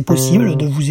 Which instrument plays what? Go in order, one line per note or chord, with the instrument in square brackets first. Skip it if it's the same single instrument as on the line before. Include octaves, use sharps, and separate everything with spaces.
[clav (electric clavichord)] C3